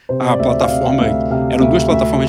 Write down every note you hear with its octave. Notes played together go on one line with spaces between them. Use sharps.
C3 C5
D5
D2 E5
F5
C3 E5
D2 E5
C3 F5
D2 E5
D2 E5